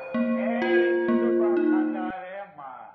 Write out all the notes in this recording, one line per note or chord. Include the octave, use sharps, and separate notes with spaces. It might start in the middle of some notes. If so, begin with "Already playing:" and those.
Already playing: C5
A#3
F4
A#3
D#4